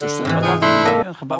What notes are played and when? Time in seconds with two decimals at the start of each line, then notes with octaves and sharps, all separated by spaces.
0.01 D3
0.25 G#2 C3 E3
0.43 F3 G#3 G#4
0.62 A3 D4 E4 C6
0.85 A#3 A4 D#5 E5